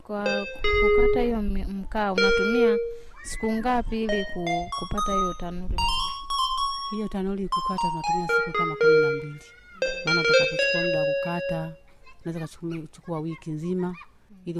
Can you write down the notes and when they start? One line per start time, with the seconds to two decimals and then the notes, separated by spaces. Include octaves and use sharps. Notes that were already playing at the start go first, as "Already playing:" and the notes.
0.26 C5
0.64 G#4
2.18 A#4
4.09 D#5
4.47 F5
4.72 C#6
4.98 D#6
5.78 A#5
5.89 C6
6.00 C#6
6.30 C#6
6.39 C6
6.58 C#6
7.52 C6
7.78 A#5
8.04 G#5
8.29 A#4
8.55 G#4
8.81 A#4
9.82 C5
10.07 A#4
10.25 A#4
10.34 C5
10.59 C#5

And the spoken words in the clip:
kwa kukata hiyo mkaa unatumia siku ngapi ili kupata hiyo tanuri moja Hiyo tanuri kukata tunatumia siku kama kumi na mbili, maana utakapochukua muda wa kukata unaweza kuchukua chukua wiki nzima ili